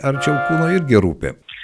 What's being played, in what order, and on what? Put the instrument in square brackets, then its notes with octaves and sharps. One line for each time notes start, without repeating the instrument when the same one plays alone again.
[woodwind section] F4 G#4 C5 D5 F5